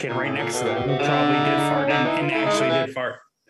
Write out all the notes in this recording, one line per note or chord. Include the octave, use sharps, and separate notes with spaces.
A#2 D#4
A2 G#4
A#2 A4
B2 A4
A#2 G4
B2
C3 F#4
D3 F4
C#4
D4
D#4
E4
D#4
C#4
D3 D#4
E3 D#4
F4
A3 E4
G#3 D#4
A3 E4
E3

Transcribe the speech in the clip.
kid right next to them who probably did fart and, and actually did fart.